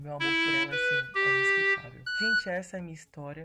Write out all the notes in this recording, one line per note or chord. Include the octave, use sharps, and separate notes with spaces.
E4
B4
G4
F#6